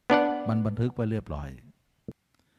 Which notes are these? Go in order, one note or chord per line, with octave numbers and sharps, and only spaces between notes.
B3 D4 D5 F#5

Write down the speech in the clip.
มันบันทึกไปเรียบร้อย